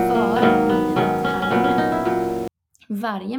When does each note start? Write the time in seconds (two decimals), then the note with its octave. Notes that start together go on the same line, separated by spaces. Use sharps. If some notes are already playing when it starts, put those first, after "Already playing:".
Already playing: A#2 F#3 E4 F#4
0.15 A#3
0.36 B3
0.42 G#2 D#3 F#3 A#3
0.69 B3
0.96 G#2 D#3 F#3 C#4
1.24 C#4
1.42 C#4
1.50 A#2 F#3 B3
1.64 C#4
1.78 D#4
1.92 E4
2.05 A#2 F#3